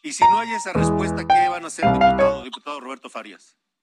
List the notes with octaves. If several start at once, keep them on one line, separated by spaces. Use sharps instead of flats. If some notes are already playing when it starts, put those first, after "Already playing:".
A#5
E2 E3 G#3
G5
C2 C3 G3 F5
F5
C#5